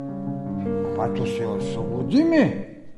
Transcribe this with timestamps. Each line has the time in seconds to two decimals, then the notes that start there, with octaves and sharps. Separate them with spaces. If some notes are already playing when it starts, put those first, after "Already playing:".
Already playing: C#3 C#4
0.09 G3
0.27 C#3
0.46 G2
0.66 A#3
0.85 G3
1.03 G2
1.22 A#3
1.41 G3
1.60 C#3
1.80 F2
1.99 C#4
2.18 A#3
2.36 G3